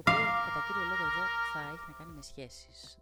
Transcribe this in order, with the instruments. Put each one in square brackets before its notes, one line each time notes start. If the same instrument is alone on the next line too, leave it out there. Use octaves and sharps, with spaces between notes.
[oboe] A#4 [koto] F5 [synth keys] D6